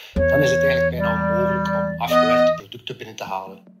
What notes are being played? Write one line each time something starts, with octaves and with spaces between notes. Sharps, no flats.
E2 C#5
G3 D5
B3 D#5